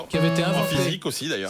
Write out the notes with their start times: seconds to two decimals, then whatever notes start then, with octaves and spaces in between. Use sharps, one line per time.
0.13 E3 C#5
0.48 C#5
0.74 C#3